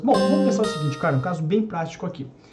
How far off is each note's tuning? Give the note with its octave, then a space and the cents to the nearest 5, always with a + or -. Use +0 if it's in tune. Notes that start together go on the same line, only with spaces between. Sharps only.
G3 -15 C4 +10 C5 +0
A#4 -25 D#5 +0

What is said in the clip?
Bom, vamos pensar o seguinte, cara, um caso bem prático aqui.